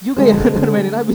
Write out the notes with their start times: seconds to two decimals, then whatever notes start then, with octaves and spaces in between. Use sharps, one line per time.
0.17 D3 G#3 B3 F#4 A4 C5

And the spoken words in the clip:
juga ya udah mainin habis